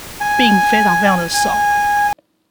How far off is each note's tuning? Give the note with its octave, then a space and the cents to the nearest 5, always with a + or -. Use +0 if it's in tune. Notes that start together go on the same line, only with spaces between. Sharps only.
G#5 +0
G#5 -15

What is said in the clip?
病非常非常的少，